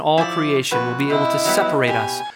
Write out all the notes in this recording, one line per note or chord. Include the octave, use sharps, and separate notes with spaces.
F3 E4 D5
F2 A#2 F#4 B4
C3 E4 D#5
F#3 G3 B3
B2 G4 G#5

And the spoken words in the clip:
all creation will be able to separate us